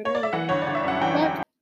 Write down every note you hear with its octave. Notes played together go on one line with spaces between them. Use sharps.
C#5
D5
E5
E3 F#5
G1 C#5
D5
G1
E5
F#2 F#5
E3 G5